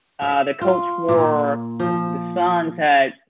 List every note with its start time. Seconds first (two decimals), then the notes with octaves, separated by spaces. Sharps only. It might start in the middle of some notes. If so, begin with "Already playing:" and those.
0.22 E5
0.61 F4
1.08 A#2
1.80 F3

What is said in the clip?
uh, the coach for the Suns had